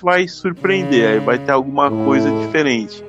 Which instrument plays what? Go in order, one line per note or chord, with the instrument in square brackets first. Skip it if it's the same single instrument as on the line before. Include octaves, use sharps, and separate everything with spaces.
[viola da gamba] C#3
[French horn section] A2 [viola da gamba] E4